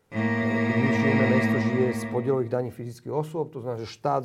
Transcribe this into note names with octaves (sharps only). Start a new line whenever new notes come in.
A2 A#3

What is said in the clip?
Hej, ako my žijeme, mesto žije z podielových daní fyzických osôb, to znamená, že štát